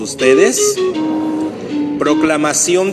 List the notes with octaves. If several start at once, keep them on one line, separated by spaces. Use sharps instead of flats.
G4
G#4
F#4
D#4
D4
D#4